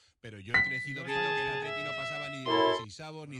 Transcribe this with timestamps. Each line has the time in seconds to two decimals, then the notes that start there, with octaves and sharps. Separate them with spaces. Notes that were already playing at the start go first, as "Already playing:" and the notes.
0.54 B6
1.06 G#4 A5
1.66 E5
2.47 F#2 E4 A4 C6